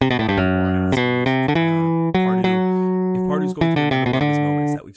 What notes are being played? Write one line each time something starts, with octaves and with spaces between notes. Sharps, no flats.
C3
B2
A2
G2
F#2
C3
B2
C3
D3
E3
F#3
F#3
E3
D3
C3
B2
C3
D3